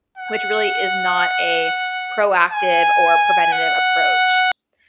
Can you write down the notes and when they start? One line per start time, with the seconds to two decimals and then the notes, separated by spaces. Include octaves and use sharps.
0.17 F#5
2.52 G#5
3.52 F#5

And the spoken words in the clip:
which really is not a proactive or preventative approach.